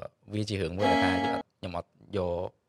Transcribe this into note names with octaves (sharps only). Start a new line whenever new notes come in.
A#3 C#4 E5 G#5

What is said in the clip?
វាជារឿងមួយដែលថាយើងអត់ខ្ញុំអត់យក